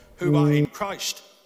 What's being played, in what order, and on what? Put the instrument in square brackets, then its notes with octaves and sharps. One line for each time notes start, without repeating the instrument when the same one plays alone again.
[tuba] D3